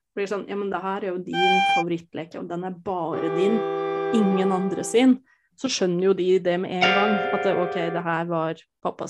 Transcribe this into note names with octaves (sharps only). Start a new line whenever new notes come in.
G5
E3 G4
G4 G#4 C5 D5 F5 F#5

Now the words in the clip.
Blir sånn, ja, men det her er jo din favorittleke, og den er bare din, det er ingen andre sin. Så skjønner jo de det med en gang, at det, ok, det her var pappa